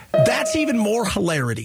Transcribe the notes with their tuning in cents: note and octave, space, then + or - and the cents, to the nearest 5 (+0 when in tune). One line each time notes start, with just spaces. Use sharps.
D#5 +30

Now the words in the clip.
that's even more hilarity.